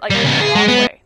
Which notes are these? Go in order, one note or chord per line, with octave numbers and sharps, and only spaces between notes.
G3 A#3
C#3 B3
G#4
G#3
B3